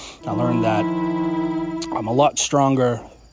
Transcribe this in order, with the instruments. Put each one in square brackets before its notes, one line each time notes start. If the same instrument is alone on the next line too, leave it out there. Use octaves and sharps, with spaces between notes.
[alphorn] D#3 [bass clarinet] F3 [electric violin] E4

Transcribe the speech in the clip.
I learned that I'm a lot stronger